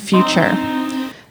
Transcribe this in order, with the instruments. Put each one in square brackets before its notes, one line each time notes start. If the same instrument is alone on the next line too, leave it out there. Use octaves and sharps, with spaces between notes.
[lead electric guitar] C4 [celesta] D4 D#5 [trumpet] D#4 [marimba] C6